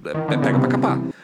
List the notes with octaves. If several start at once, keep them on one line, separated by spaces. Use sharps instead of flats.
D#3 E3
D3 B3
C#3
C3 G3
C3
E3